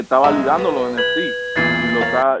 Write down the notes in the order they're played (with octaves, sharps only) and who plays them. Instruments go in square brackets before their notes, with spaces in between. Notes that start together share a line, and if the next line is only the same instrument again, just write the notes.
[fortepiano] B1 G#3 [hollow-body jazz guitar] E5 A#5
[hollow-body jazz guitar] B3
[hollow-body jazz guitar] B4 [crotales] G#6 F#7
[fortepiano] B1 E2 A#2 [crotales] G#6 A6 C7
[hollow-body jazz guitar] A#4 C#5 F5